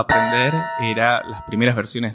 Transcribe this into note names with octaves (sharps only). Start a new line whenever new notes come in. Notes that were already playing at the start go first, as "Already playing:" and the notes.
E5 A#5 F#6 A6 A#6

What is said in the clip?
aprender, era las primeras versiones